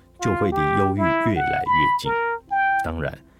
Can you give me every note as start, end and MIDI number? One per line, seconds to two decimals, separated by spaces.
0.20 0.47 65
0.52 0.92 67
0.98 1.33 64
1.35 1.65 78
1.66 1.99 83
2.05 2.35 70
2.51 2.83 79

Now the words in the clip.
就会离忧郁越来越近。当然，